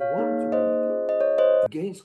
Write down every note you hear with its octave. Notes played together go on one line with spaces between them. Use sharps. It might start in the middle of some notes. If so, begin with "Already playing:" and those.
Already playing: C#5 F5
A#3 D#4 G#4
C5 D#5
C#4 F4 G#4
D#5
C#5
C5 D#5